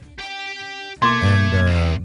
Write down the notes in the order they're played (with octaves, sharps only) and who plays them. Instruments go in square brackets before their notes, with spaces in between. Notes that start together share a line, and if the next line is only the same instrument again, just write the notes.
[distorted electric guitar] G4 G5
[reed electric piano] B2 A#3 D6 [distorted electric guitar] A3 [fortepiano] C6 [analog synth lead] G#6
[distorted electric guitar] C2 C3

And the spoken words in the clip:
है। And